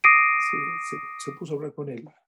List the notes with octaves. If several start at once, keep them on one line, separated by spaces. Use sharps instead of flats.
D6 D#6 A#6 C7 D7 D#7